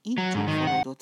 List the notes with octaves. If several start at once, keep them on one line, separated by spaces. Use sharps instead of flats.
F#3
G#2
D#3
F#5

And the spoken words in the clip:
így csúfolódott